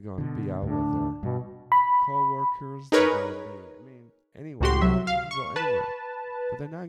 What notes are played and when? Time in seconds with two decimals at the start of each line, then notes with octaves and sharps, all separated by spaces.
0.18 B2 D3
0.62 D2 A2 D4
1.23 G2 B2
1.72 B5
2.92 D#4 G#4 A#4 B4 C#5
4.61 C#2 A2 F#4 G4 C6
4.82 C2 F#3 E5
5.07 F5
5.31 C#6
5.56 B4 A5